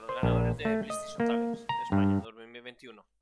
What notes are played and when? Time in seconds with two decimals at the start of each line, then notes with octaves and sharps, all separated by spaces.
0.09 C5
0.23 A#1
0.65 A3
0.90 D#5
1.20 A#3
1.69 A#5
1.92 G2